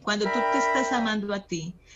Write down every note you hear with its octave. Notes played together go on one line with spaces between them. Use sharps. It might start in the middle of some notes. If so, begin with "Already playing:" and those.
D4 A#4 E5 G5 A#5 B5